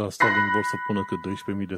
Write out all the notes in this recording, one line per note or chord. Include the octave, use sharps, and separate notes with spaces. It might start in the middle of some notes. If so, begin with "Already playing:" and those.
B5 F#6 A#6 C7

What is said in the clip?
la Starlink vor să pună cât 12.000 de